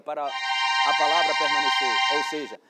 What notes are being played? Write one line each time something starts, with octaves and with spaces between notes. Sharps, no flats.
G5 A#5 C6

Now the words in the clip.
para a palavra permanecer, ou seja,